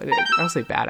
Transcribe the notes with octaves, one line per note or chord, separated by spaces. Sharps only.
A#5
G5
G6
E6